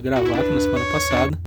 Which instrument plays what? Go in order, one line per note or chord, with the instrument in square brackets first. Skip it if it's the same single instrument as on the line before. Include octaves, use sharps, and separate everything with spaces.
[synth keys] F#4
E4
[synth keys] D4 [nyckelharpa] B4
[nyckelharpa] C#5
[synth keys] D4